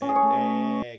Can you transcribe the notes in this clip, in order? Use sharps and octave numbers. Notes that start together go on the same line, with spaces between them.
C#4
G#4
C#5
A3